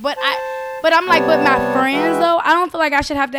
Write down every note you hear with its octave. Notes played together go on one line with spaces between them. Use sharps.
C5 A5
C3 G3 B3 C#5 F#5 A5
E3 G#3 F#4 B4 E5 G5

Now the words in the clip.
But I, but I'm like, but my friends though, I don't feel like I should have to